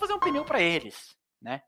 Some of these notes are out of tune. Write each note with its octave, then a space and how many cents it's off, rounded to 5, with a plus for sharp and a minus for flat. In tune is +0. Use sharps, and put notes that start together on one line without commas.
C6 +45